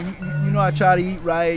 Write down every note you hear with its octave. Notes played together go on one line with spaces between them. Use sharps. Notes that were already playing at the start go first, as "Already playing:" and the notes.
D3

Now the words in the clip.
You, you- you know, I try to eat right.